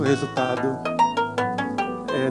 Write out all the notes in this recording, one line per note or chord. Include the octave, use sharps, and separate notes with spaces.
F#4
G4
B2
D#5
A#5
A#4
B3
C#4
G4
C5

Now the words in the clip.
o resultado é,